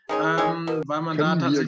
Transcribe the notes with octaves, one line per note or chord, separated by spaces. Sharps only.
D#3 G#3 C#4 G#4
D#3 G#3 C#4
B2 A#4